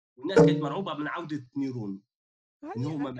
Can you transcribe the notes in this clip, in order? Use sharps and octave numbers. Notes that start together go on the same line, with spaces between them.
D3 E3 D4 A#4